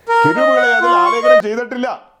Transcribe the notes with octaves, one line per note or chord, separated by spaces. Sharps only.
A#4
D#5
F#5
F4
C#6
D#5